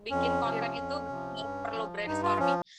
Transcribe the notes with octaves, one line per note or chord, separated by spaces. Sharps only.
F2 C#4
C3 F3
F2
C3 F3
G2
F3
G2 D#4
F4
F3 C#4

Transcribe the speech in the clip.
Bikin konten yep. itu perlu brainstorming